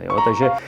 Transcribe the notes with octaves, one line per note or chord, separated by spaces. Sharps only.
C#6
A#5
F5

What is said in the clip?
Jo? Takže,